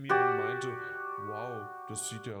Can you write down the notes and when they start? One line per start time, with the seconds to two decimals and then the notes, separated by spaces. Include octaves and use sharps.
0.09 F#4 G4 D5